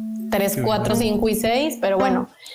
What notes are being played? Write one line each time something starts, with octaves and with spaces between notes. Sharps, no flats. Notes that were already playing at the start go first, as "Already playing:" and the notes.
Already playing: A3
A#3
C4
B3